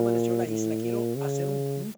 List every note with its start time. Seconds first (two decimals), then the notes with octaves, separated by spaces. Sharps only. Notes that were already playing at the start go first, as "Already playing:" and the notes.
Already playing: A#2
0.47 A2
0.82 A#2
1.17 C#3